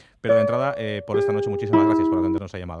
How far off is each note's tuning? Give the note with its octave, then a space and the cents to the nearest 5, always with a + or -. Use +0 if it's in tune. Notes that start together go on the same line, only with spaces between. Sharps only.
D5 -45
G4 +40
E4 -25